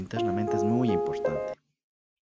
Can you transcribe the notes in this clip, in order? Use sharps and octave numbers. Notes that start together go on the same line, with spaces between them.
F4
G#4
F4
G#4
C5
D#5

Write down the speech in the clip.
internamente es muy importante.